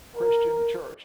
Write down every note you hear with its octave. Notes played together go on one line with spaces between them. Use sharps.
A#4